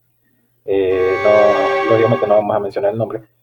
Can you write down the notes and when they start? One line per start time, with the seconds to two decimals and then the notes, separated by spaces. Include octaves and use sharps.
0.95 G4 C#5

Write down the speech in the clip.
eh, no, lógicamente no vamos a mencionar el nombre,